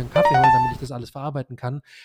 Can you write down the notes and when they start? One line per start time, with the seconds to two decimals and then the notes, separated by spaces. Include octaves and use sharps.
0.16 D5
0.25 A#5
0.34 F#5
0.44 A5